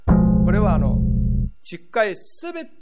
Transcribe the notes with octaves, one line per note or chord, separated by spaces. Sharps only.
D1 B1 F3 G#3